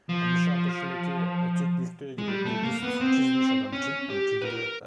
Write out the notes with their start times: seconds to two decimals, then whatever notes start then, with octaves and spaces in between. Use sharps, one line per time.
0.09 F3
2.18 G#3
2.28 G3
2.45 A3
2.63 A#3
2.83 B3
3.01 C4
3.73 C#4
4.10 G4
4.42 B4
4.45 A#4